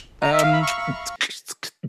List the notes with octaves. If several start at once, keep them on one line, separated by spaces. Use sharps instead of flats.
A#5
E5
F5
B5
C#6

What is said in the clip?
Ähm,